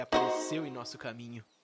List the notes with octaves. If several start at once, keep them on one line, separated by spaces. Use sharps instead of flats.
D#4 F#4 C5